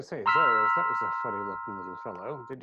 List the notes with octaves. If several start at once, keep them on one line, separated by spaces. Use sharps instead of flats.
A#5 C6 E6 F6 B6